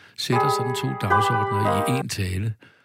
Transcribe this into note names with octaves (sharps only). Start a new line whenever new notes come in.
G3 G#4
G4 B4 B5 D6
A#3 C5 D#5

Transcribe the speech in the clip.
sætter sådan to dagsordner i en tale.